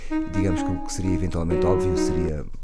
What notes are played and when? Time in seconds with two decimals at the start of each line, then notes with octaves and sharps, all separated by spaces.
0.11 D#4
0.34 D#4
0.49 D#4
0.58 C#4
1.04 D#4
1.50 F#3 D#4
1.73 E4
1.97 D#4